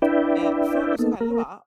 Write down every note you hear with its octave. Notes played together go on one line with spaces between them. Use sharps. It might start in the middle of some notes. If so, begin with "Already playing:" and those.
D4 E4 B4 D5 E5 G5
A#3 B3 D#4 A4
A#3 A#4